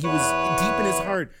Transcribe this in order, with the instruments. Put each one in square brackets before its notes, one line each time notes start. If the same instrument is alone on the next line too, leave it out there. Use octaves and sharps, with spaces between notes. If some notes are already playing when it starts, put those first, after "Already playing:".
[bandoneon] E2 B4 C#5 F#6